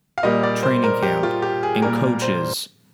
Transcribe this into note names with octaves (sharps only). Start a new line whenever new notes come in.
F5
A#2 G3 A#3 D#5
D5
C5
A#4
G4
F4
G4
G#4
A#2 G3 A#3 A#4
C5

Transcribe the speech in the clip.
training camp and coaches.